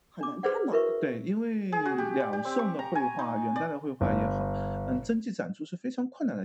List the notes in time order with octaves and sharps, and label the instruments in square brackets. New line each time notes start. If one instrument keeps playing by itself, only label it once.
[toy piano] D4 D6
G#4 B4 C5 D5 F#5
E4 F#4 A#4 B4 E5 C#6
[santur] G#4
F#4
G4
D5
G4
C4
C#6
A#5
G#5
D#4
D5
[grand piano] G1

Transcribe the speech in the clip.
很难看到的，对，因为两宋的绘画、元代的绘画也好，嗯，真迹展出是非常困难的。